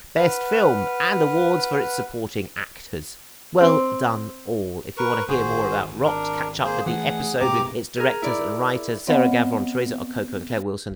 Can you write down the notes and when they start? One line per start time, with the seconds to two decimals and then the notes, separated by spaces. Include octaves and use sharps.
0.16 B4 F#5 F6
3.61 C4
4.97 A#4 B4 C#6
5.29 G#1 F#4 G#4 C5
6.04 D4 A#4
6.64 A#3 G#4 C5
6.86 E3 A3 G#4 F#5
7.40 C2 G#2 B2 G4 A#5 D6
7.97 G#4 A#4
8.22 E4 D5
9.07 B3 C4 C#5 D#5 F5 F#5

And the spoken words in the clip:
Best Film and awards for its supporting actors. Well done, all. If you want to hear more about Rocks, catch up with the episode with its directors and writers, Sarah Gavron, Theresa Ikoko, and Claire Wilson.